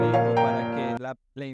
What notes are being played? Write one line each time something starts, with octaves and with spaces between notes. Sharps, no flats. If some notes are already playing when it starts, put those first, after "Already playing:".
Already playing: A#2 F3 A#3 F4 A#4 C#5
C#5 F5
G5 A#5